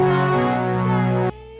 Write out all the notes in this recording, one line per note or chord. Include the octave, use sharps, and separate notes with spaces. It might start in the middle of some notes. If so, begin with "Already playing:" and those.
Already playing: C#3 F#3 F#4
B2 F#3